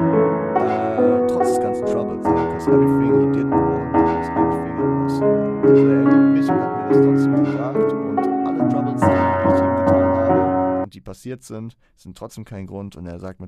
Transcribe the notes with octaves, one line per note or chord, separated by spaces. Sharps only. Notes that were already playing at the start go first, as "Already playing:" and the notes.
Already playing: F#2 E3
A3
F#4
B3
F#4
G#3
E2
C#3
C#3
E2
E2
E2
C#3
G#3
C#3
C#4
F#3
C#3
D4
A3
F#4
B2
F#2
F#2
F#2
F#3